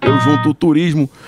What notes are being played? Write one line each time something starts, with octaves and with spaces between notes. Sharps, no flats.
C#4
A#2 F#3 B3 D#4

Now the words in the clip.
Eu junto o turismo